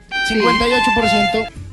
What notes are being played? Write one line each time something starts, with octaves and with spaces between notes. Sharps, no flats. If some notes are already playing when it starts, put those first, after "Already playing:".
G5
C6
A5
F5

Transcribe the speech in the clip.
58%